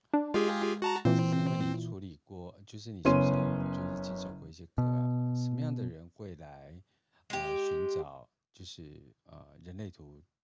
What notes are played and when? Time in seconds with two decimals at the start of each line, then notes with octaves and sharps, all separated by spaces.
0.14 D4
0.34 G#3 F4 G4 G#4
0.82 F#4 A5 A#5
1.05 A#2 E3 C4
3.05 F#1 B3 C#4 C6 D#7
4.78 B2
7.30 G#3 G4